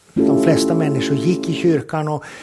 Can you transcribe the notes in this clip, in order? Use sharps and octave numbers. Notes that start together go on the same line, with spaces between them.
A3 C#4 E4 F4 G4 A4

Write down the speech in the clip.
de flesta människor gick i kyrkan och